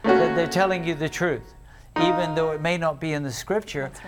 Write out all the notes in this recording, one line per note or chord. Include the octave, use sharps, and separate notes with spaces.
A3 A#3 C#4 F#4
D#4 F4